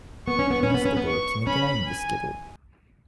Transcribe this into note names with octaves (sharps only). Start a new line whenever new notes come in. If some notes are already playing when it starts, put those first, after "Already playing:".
B3 C#6
C#4
B3
C#4 B5
B3
C#4
B3
C#6
C#4 B5
G#5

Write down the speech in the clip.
話すことを決めてないんですけど、